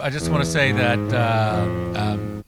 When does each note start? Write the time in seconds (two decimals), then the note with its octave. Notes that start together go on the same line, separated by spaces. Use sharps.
0.20 E2
0.62 G#2
1.06 A2
1.49 F2
1.93 G#2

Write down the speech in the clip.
I just want to say that uh, um,